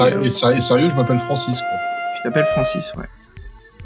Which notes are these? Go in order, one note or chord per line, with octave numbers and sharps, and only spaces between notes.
G3
F4
F5
D#5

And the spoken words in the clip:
euh, et et sérieux, je m'appelle Francis, quoi. Tu t'appelles Francis, ouais.